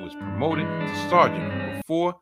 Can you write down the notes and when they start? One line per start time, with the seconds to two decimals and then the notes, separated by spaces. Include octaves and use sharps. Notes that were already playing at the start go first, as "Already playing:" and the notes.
Already playing: D4
0.21 G2
0.51 E3 G#3
0.81 G2 D4
1.11 E3 G#3
1.41 G2 C#4
1.50 C4
1.60 C#4